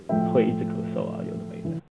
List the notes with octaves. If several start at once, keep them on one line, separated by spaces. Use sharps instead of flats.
A2 F3 A3 E5 G5
E3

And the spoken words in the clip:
会一直咳嗽啊，有的没的。